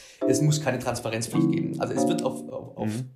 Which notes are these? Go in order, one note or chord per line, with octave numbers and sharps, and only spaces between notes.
D4 E4 G4 C5 E5
D3 F3 A3 C4 D#4 E4
A#3 D4 F#4 C5 C#5 F5